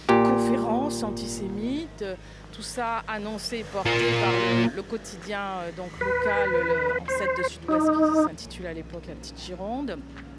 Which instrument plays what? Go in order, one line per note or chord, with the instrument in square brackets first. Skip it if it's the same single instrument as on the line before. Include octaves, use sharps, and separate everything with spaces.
[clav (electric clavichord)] A#2 G4
[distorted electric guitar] A#3 F4
[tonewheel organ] B4
C5
D#4